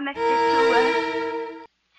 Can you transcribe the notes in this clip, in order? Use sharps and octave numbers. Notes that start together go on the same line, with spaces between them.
E4 A#4